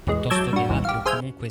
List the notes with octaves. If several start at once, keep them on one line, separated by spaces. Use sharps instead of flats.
A1 E2 G#3
F#3 A5 D6 E6 G6 G#6
G2 F#4
A1 E2 G#2
G4 F5
G#4 C5 E5 G#5 F6 G6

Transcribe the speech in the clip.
piuttosto che altri o comunque